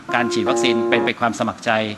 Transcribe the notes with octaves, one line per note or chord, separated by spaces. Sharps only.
F4
A#2
C#3